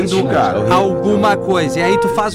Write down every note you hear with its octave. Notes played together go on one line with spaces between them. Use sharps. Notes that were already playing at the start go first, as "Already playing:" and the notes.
Already playing: A#2 F3
C4
C4
C4
C4
A#4